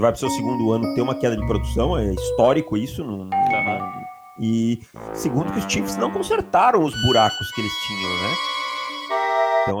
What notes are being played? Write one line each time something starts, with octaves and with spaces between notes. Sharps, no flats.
C#4 A#5
C#4 D#5
C2 A#2
B4
G5
C#7
F#5
D6
A1
G2
G2
F#6
B5 C#6
D4 C5
G4 A#4 E5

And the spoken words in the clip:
vai para o seu segundo ano ter uma queda de produção, é histórico isso. Não, uhum. não, e segundo que os Chiefs não consertaram os buracos que eles tinham, né? Então,